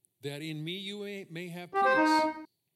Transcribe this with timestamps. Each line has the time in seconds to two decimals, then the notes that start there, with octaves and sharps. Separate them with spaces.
1.74 G4
1.85 C5
1.96 D#4